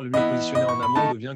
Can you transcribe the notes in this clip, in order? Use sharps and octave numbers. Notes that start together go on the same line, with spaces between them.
E3 B3 E4 D#5
D#5
C#6
B5
D#3 A3 D#4 A5